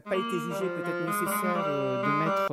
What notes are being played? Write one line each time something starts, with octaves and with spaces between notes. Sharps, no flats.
G#3
A#3
G3
F3
F3
G#3
G3
G#3
G#3
G3
G#3
G3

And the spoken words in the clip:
pas été jugé peut-être nécessaire euh, de mettre